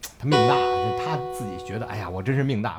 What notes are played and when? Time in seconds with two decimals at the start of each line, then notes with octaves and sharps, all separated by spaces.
0.32 F#4 B4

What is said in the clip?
他命大，就他自己觉得，哎呀，我真是命大。